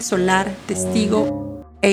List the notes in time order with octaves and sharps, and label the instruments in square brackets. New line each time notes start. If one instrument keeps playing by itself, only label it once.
[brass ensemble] C#2 G#3
F#2
[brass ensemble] G#2 C#3 [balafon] D4 C#5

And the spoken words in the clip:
solar, testigo e